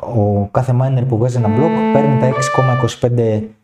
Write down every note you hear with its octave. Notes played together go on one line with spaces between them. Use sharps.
A3
D5